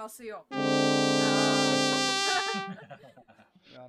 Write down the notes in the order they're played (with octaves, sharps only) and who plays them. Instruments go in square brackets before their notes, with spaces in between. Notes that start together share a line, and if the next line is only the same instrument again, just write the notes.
[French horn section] D3 G#3 C4 [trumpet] G4